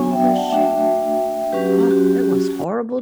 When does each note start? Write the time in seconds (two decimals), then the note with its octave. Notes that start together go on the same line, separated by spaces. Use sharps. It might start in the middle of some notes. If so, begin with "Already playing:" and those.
Already playing: F#3 B3 D4 F#4
0.11 E5 G5
0.24 D5 F#5
0.36 F#5 A5
0.50 A3 D4 F#4 E5 G5
1.52 F#3 C#4 F#4 G4 B4
1.66 G4
1.79 G4
1.91 F#4
2.04 G4
2.30 F#4